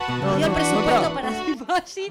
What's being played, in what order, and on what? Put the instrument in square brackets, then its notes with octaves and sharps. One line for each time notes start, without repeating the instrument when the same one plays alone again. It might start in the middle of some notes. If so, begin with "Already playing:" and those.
Already playing: [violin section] F#4 B4 F#5 A5
[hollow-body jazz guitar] B2
C#3
D3
[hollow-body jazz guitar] E3 [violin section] D4 F#4 B4 F#5
[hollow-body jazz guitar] A3 [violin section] F#4